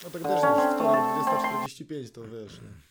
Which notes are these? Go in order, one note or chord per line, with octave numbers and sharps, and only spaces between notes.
D3
C#4
C4
A3
A4
C4
C6